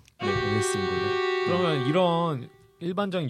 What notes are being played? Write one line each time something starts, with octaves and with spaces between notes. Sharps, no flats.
F#4 G4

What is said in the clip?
네, OS인 걸로. 네. 그러면 네. 이런 일반적인